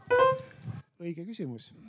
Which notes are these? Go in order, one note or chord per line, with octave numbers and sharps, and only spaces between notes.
B4
C5